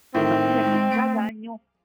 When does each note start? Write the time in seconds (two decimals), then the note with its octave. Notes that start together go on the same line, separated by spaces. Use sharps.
0.14 A2 D#3 C4
0.64 G#3
0.91 A3 D7